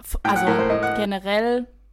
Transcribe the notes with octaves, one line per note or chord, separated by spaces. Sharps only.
A2 G5
F#5
A2 A#4
C5
A2 D#5
F#5